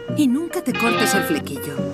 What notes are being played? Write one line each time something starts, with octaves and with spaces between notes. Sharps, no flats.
G#4
F3
C4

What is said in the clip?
Y nunca te cortes el flequillo.